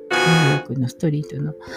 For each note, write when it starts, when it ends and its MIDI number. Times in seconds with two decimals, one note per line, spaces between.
0.11 0.60 47
0.11 0.60 51
0.11 0.60 53
0.11 0.60 66
0.11 0.60 80